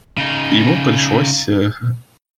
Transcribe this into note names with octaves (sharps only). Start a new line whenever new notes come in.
C#3 D#4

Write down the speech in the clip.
ему пришлось э,